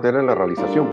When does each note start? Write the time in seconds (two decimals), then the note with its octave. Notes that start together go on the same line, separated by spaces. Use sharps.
0.16 G4
0.57 G3 D4 F4 A4 A#4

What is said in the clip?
tener la realización,